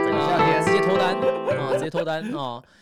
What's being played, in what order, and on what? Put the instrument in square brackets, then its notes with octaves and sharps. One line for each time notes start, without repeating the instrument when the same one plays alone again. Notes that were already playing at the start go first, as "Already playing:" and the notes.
Already playing: [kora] E3 E4 G4
A3
E3 A4
A3 G4
C4
C4
C3